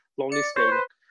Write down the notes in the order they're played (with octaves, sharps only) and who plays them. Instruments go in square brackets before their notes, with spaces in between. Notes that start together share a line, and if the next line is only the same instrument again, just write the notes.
[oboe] D5 [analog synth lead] C#7
[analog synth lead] C5 [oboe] C#5
[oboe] B4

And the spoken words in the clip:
Lonely Stadium